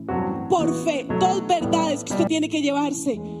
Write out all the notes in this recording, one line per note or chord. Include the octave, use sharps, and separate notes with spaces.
G2 F#3 C4 F#4
E3 B3 F#4
B2 F#3 A3
A2 G3 B3
B2 G3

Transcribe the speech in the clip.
Por fe. Dos verdades que usted tiene que llevarse